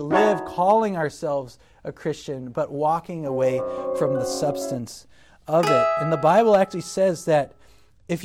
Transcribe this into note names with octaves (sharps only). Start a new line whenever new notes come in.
D#4 E4 F#4 C#5 A5
C4
D#3
F#2
C4
C5
F#5
C#3
F5
E4
G#4 E5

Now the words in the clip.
live calling ourselves a Christian, but walking away from the substance of it. And the Bible actually says that if